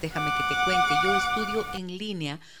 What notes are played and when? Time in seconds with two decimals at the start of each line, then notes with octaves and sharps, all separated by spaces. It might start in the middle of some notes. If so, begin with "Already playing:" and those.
0.15 F#5 D6